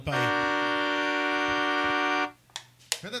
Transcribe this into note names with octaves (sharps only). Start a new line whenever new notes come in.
D4 F#4 A#4 D6 G6